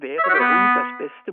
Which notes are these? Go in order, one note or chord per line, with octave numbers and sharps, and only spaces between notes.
E5
C#5
F#4
G4
B3